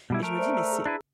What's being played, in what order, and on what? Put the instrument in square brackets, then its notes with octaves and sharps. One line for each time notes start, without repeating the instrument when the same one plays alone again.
[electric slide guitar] B2 G3 E4
[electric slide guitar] A3 A#4 [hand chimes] D7
[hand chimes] C5 D5 E5
A#5 E6
G#4
[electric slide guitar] D4 E4 B4